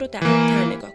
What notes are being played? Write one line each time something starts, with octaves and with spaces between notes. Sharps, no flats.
E3 A#3